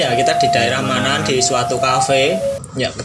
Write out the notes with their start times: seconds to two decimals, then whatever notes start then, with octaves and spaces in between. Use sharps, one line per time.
0.09 F5
1.38 F5
1.72 E5
1.79 F5
1.86 F#5
1.94 G5
2.07 F5
2.21 E5
2.39 C#5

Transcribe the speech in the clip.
ya, kita di daerah Ya, Manan Manan. di suatu kafe. Ya,